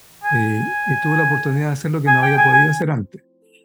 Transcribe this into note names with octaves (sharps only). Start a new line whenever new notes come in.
G#5
G#5
G5
G#5
G#5